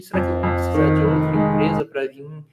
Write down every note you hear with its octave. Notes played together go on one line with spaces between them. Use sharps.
F2
F2
D#3
F1
G#3